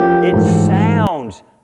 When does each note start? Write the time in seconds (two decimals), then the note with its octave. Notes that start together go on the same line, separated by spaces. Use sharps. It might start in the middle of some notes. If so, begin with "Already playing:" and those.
Already playing: F3 A3 C#4 F4 G4 A#4
0.32 G#2 E3 A3